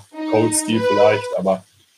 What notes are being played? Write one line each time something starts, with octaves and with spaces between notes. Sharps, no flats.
D#4
B4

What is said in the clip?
Cold Steel vielleicht, aber